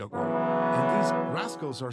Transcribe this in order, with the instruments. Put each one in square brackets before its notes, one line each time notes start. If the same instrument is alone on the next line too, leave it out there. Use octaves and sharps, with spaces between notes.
[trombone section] C#3 E3 F#3 B3